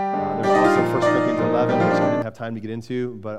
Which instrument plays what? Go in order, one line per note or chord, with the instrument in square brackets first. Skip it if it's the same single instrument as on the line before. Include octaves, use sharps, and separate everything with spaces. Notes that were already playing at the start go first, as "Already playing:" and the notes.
Already playing: [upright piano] G3 G4
D3 G#3
G3 G4
D5
D#4 D#5
F4 F5
A#2 F3 A#3
D5
D#4 D#5
A#2 F3 A#3
G3 G4
F3 F4
D4
C3 D#3 G#3 D4